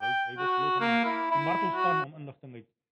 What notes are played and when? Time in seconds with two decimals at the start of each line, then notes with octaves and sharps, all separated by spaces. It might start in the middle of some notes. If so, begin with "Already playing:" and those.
0.02 G5
0.38 F#4
0.80 A#3
1.05 E4
1.31 E4
1.75 F#4